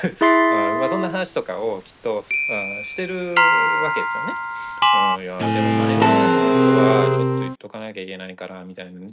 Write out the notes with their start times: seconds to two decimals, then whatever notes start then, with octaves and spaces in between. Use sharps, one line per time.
0.21 E4 G#4 E5 C6 A6 C7
2.31 D7 D#7
3.36 A#5 C6 F6 B6 C7 F7
4.82 G#5 C6 D6 B6 E7 F#7
5.41 A2 C3 G#5
6.02 C4 G#4 A#4 E5 A5
6.54 C3